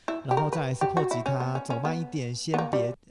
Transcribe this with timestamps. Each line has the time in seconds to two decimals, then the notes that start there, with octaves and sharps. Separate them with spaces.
0.08 E4
0.31 G4
0.37 A#4
0.53 B4
0.81 G4
0.97 F#4
1.11 E4
1.26 C#4
1.40 B3
1.55 C#4
1.70 C#4
1.85 B3
2.54 B3
2.58 A#3
2.73 G3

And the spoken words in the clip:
然后再来是破吉他，走慢一点，先别